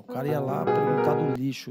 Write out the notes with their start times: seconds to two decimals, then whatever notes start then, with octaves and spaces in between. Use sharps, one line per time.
0.08 B3
0.28 B2
0.48 G3
0.67 B2 G#4
0.87 B3
0.97 A#4
1.06 B2